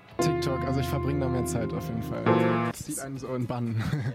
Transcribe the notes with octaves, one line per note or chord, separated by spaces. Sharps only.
E2 C3 D#3 F4
A#2 E3 F#3 A4 C5